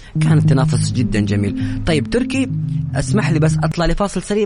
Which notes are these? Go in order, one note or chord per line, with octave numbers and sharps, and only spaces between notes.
D#3
G#2
D#3
D#3
G#2
G#2
G3
G#2
A3
C4
G#2
G#2
A3
A3
C4
G#2
D#3
C3
F2
C3
C3
D#3
F2
D#3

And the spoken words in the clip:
كان التنافس جدا جميل. طيب تركي اسمح لي بس أطلع لفاصل سريع.